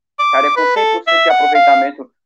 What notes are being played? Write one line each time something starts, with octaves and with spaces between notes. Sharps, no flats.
D6
B4
A4
E5
F#5
F5